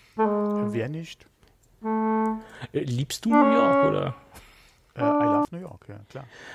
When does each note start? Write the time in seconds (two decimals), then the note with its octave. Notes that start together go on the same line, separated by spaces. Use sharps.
0.18 A3
0.25 G#3
1.84 A3
3.31 D4
3.42 C#4
5.00 D4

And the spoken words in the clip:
Wer nicht? Äh, liebst du New York oder? Äh, I love New York, ja, klar.